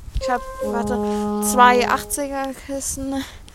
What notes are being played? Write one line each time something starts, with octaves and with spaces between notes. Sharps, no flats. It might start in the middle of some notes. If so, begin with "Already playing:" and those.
C5
G#3